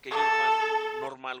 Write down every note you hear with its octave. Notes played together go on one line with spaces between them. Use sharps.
A4